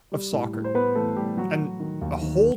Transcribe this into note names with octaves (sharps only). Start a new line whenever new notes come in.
G3
A2
A2
C5
A2 B3 B4
E3 A3 A4
A2 G3 G4
F#3 F#4
F#3
D#3
D#2
D#3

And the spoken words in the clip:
of soccer. And a whole